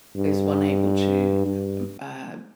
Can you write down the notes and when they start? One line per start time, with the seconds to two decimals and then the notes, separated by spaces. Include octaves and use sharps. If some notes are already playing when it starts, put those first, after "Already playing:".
0.17 G2
1.45 G2